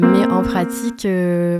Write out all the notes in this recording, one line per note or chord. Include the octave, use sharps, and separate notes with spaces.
A#3 C4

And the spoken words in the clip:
mais en pratique, euh,